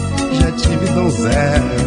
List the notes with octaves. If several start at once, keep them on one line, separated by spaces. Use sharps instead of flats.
C#4
C4
B3
B3
A#3
A#3
A#3
B3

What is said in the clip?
Já tive donzela